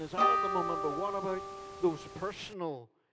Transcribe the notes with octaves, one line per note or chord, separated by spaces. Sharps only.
G4 D5 D#5